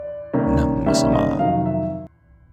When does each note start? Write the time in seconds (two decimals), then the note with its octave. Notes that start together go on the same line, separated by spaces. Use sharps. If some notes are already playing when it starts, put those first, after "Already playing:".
Already playing: D5
0.34 C3 D#3 G3 A#3 C#4
0.86 C3 D#3 G3 A#3 C#4 E5
1.13 D#5
1.39 F2 C3 D#3 F#3 F5
1.66 E5